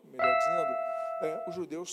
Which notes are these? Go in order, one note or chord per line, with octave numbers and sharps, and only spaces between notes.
E5 F5 E6